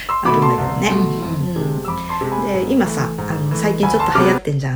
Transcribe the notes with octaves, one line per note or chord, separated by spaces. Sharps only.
C6 E6
B2 A3 B5 D6
A5 C6
C2
B2 A3
F2
C3 G#3
E6
F2 B5 D6
A5 C6
C3 G#3
G#5 B5
G#2
E3 A3
G#2
E3 A3
D2 G#5 B5
A5 C6
C3 G#3 B3 D6 F6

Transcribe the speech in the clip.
あるんだけどうんね。うん。で今さあの最近ちょっと流行ってんじゃん。